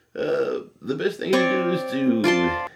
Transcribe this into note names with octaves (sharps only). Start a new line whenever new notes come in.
C4 C#5 D5
F4 D5 A5 C6